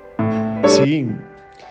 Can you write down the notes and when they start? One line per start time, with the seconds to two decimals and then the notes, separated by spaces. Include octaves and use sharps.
0.19 A2
0.63 G3 D4 A4 C#5